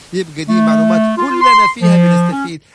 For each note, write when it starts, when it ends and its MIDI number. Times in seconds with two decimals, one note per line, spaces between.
0.48 1.13 57
1.18 1.38 65
1.41 1.67 84
1.82 2.30 53
2.31 2.44 61